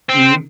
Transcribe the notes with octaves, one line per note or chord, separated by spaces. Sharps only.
C4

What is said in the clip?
Mm.